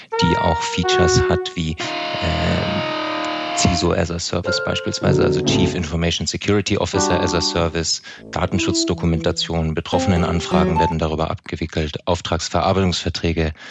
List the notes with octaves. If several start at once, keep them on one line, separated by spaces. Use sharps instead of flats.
A#4
F#4
D#4 F4
A4 C5 F6
B2 D3 F#3
B1 F2 A2 C#3
G3 D4 F#4
A1
E4
E3
C4
G4
F#3
A5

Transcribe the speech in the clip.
die auch Features hat wie äh, CISO as a Service beispielsweise, also Chief Information Security Officer as a Service, Datenschutzdokumentation, betroffenen Anfragen werden darüber abgewickelt, Auftragsverarbeitungsverträge